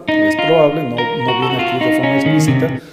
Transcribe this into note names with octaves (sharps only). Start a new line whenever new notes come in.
D#4
F4
A#4
F#4
A4
F#4
F4
D#4
C#4
D#3
C3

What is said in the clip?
es probable, no, no viene aquí de forma explícita,